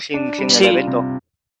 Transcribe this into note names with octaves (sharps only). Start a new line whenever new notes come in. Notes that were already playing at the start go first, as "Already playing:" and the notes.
D4
G3
F4
C3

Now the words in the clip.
sin, sin Sí. el evento.